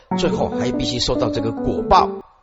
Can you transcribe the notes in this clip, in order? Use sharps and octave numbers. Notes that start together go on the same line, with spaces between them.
F#3
A3
B3
D4
D4
C#4
B3
A3
G3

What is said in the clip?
最后还必须受到这个果报。